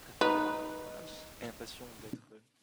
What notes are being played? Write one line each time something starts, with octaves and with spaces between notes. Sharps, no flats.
D#4 B4